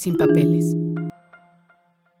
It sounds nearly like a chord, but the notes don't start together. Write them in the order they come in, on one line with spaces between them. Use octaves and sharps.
E4 F4 G#4 D4 E3